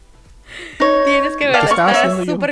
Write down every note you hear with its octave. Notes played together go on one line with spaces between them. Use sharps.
D#4 C#5
D5 F5 G5 A5
C#6
C#5 E5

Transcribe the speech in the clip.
tienes que ¿Y qué verla, está súper